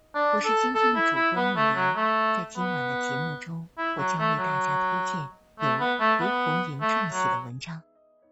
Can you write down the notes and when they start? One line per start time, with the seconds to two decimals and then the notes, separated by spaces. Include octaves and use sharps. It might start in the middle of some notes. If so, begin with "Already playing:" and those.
0.15 D4
0.45 A4
0.75 A4
0.96 E4
1.16 E4
1.36 B3
1.56 A3
1.76 F#3
1.96 A3
2.57 B3
3.78 E4
3.98 F#3
4.19 A3
4.39 F#3
5.60 A3
5.80 B3
6.00 A3
6.21 B3
6.81 A3
7.12 F#3